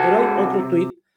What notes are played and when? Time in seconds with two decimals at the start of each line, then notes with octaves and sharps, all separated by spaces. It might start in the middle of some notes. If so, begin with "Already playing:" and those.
Already playing: F#4 A4
0.14 G#3
0.37 C3
0.59 C3